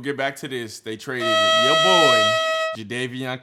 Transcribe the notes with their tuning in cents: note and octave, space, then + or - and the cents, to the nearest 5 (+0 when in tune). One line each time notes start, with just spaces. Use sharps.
E5 -40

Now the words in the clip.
get back to this. They traded your boy Jadeveon